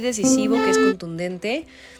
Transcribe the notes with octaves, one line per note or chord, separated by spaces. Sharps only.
C4
A4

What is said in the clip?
decisivo, que es contundente